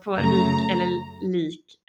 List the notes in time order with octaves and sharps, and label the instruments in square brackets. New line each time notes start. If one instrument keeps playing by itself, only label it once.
[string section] F#2 C#3 F#3 A3 A#5